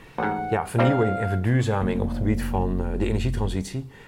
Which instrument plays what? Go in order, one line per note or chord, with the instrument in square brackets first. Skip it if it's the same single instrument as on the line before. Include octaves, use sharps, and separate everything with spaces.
[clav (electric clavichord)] A1 G#2 [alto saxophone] F#5
[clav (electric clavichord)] G#2 G3 C4 [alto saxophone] F5
[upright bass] F1 A#3